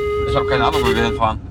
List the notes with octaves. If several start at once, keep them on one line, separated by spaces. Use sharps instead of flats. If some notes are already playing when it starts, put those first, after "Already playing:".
Already playing: G#4
G#4
G4
G#4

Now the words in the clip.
Ich habe keine Ahnung, wo wir hinfahren.